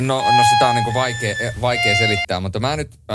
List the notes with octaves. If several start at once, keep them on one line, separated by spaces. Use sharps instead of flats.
G#5
A6
F5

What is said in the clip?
No, no sitä on niin kuin vaikea, vaikea selittää, mutta mä nyt